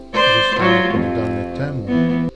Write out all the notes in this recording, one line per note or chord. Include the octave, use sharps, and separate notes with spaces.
C5 D5
F#3 F4
F2
E3 B3